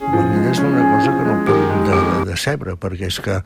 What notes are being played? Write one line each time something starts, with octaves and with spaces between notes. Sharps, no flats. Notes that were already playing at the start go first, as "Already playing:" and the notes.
Already playing: C#4 G#4
F3
G#3
C#4
G#4
F3
G#3
D#3 G4
G#3
F2 G4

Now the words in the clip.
La vida és una cosa que no pot de, de, decebre, perquè és que